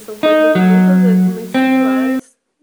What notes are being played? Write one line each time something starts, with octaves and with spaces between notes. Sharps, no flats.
D#4
F#3
C4